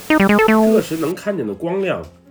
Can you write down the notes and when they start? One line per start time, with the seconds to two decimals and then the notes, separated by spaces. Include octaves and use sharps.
0.10 D#4
0.20 G3
0.29 G#3
0.39 A4
0.48 A3